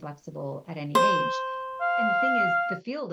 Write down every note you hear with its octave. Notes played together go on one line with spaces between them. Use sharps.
C5
F5